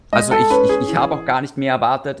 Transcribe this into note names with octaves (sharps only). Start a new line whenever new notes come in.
G#3 D#5
A4
C#4 B4
G#4
E3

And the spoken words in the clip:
Also ich, ich, ich habe auch gar nicht mehr erwartet.